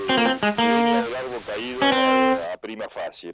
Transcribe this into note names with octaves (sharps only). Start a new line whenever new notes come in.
C4
A#3
C4
G#3
A#3
C#4
C4